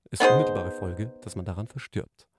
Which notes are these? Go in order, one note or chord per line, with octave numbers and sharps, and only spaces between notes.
B3 D#4 G#4 C5